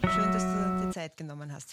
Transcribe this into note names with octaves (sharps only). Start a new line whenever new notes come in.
F#3 E5